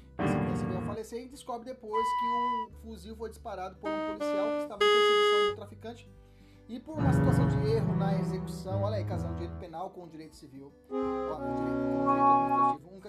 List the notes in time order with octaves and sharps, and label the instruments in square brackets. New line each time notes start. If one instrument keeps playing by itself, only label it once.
[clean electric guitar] B1 [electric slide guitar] E2 A2 A#3 [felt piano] D3 D#3 G3
[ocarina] B5
[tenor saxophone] D#4
D4
G#4
[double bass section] F#1 B1 E2 A#2 C#3 F3
E3 F#3 G3
G#2
E2
[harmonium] C4 G#4
B2 C#4
[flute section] G#5 C#6